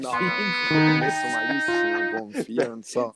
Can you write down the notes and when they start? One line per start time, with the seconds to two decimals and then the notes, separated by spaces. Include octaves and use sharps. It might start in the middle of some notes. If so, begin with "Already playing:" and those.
0.13 B3 C6
0.70 D#3 D#4
1.01 D#4 G5
1.68 F4